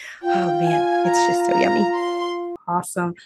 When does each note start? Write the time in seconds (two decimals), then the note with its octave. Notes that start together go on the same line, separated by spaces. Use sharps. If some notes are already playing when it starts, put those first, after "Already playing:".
0.22 F4 G5
0.65 G#5
1.09 A#5
1.51 A#5
1.94 C6